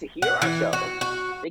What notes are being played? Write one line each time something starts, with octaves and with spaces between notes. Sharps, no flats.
F#5
E3
F#4
F#4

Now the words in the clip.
to hear ourselves. They